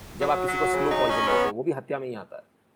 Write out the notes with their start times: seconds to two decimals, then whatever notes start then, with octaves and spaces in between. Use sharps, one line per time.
0.21 F#3
0.48 F#3
0.74 C#3
0.91 D#4
1.09 C#4
1.27 B3